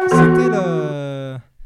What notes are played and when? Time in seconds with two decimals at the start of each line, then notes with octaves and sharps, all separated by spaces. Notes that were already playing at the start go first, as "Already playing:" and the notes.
Already playing: F#4
0.11 E3 B3 A4